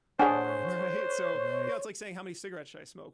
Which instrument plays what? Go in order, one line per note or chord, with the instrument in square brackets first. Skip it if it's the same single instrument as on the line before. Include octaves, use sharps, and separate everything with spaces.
[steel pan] D4 G#4 [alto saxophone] C5 [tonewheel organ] C#5 [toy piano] F#5 G#5